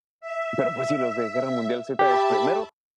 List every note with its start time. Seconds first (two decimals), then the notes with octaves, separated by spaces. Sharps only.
0.21 E5
1.99 G4 E5 A5 B5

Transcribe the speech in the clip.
pero pues sí, los de Guerra Mundial Z es primero